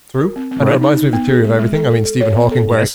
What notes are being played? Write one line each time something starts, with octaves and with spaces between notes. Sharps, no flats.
A#4
C4
C4
D#4
D#4
D#4
B3
G#4
G#3
G#3
A4
A4
A4
C#5
B3
A4